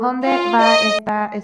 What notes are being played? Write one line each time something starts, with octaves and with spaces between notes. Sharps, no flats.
F4
D#5